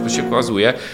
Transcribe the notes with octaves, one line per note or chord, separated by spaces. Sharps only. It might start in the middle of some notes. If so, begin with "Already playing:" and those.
Already playing: A#2 F3 A#3
F#4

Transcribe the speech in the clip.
To się okazuje,